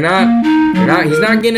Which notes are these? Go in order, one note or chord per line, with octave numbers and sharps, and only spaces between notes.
A#3
D#4
F#3
E4
A#4
A3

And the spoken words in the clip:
not you're not he's not getting